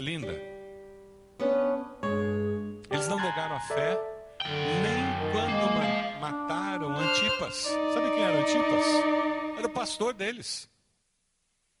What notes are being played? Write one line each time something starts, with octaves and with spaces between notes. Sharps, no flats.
G3
B3 C#4 D4
G2 G#3 G#4 C#5
G4 D5 A5 F6
G#5 A#5 C6 F#6 G#6 A6
A4 D5 E5
F#2 D3 G5
D#3
G#3 A#3
F3 F5
D4
C5 F6
D#4 D5